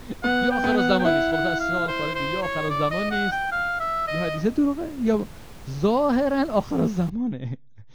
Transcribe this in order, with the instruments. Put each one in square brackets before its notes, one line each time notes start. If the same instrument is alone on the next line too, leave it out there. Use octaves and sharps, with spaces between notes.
[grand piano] B3 [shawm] F#5
[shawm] G5
[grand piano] B3
[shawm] F#5
G5
[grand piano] E4 [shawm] F#5
[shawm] F#5
F5
C5
C5
C#5
D5
D#5
F#5
G5
F5
E5
D#5